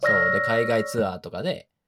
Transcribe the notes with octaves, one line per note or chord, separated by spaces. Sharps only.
C#5 D5 C#6 E6 F6 A#6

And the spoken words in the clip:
そう。で、海外ツアーとかで、